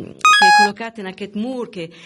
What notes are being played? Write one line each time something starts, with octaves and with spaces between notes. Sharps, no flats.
D#6
G#6
G#5